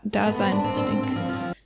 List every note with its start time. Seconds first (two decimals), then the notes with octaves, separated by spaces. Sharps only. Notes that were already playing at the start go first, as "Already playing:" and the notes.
0.13 A3
0.26 B3
0.39 C4
0.52 D4
0.64 C4
0.77 C4
0.90 C4
1.03 C4
1.16 F3
1.29 F3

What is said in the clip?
da sein. Ich denke,